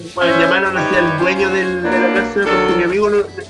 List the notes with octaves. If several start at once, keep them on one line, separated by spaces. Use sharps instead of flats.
C#4 C5 E5
G3 D#4 E4 G4 B4 C#5
C#4 F4 C5
F#3 A#3 B3 D4
D#3 F#3 D4 A4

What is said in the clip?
bueno, llamaron hacia el dueño del, de la casa porque mi amigo, no,